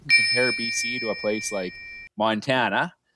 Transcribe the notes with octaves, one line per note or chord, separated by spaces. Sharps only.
A#6 D7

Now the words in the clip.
can compare BC to a place like Montana,